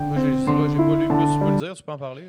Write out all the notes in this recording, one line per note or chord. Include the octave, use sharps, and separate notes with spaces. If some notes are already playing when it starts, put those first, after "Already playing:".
Already playing: D3 G5
C4
D3 C6
E4
D3 A5
G3